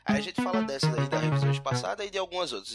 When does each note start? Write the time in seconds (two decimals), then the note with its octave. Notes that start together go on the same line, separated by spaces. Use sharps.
0.09 G#3
0.38 B3
0.53 A3
0.83 D#3
0.98 C#3
1.12 D#3
1.23 D#3
1.32 C#3
1.42 C#3
1.71 B2